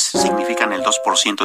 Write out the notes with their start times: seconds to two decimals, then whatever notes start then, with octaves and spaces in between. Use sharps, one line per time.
0.14 F#3 G3 C#4 F4 F5 G#5
0.29 C5
0.78 E5